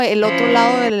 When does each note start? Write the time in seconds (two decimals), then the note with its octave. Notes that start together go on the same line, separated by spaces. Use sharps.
0.22 F3 C#4 E4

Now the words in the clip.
el otro lado del